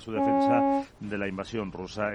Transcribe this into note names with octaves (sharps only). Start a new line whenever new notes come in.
C#4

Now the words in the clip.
su defensa de la invasión rusa.